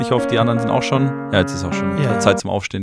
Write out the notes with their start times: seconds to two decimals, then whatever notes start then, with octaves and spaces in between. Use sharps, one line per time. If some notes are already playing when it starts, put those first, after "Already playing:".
Already playing: A#3
0.18 C#4
0.56 A#3
0.95 C#3
1.34 C#3
1.71 G3
2.10 A#3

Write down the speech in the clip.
Ich hoffe, die anderen sind auch schon. Ja, jetzt ist auch schon Ja, ja. Zeit zum Aufstehen.